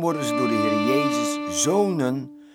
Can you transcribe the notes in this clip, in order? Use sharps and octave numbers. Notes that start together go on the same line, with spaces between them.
D4 D5